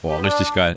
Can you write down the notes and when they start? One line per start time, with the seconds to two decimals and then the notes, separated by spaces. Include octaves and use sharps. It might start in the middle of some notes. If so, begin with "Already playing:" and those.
0.09 G4
0.15 B3
0.22 D4